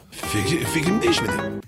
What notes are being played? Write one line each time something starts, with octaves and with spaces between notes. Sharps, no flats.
D#2 G4
C#3 E3
D#2 A#4
C#3 E3 G4
G#1 G#4
A#4
G#2 E3 G3 B4
C#5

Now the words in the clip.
Fikri, fikrim değişmedi.